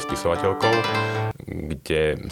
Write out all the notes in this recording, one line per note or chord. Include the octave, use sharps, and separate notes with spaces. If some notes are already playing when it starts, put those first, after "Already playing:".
Already playing: D3 D5
G3
D3
G3 D5
C5
A2 B4
C5
A2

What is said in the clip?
spisovateľkou, kde